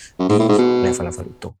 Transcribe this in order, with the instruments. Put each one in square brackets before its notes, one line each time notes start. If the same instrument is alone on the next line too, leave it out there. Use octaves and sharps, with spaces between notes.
[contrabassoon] F#2
G#2
A2
G#2
B2